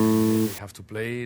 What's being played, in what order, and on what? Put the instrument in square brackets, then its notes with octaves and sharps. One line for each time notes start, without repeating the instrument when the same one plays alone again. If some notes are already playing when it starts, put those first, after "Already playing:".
Already playing: [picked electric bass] A2